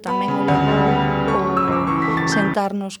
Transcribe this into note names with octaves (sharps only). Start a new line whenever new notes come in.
B3 B5
C#3
D2
G3
B3
C#3
A3 C#6
C#3
E6
C#2 D6
E3 C#6
B6
A3
A6
C#3
G6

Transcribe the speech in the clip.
tamén o levou o sentarnos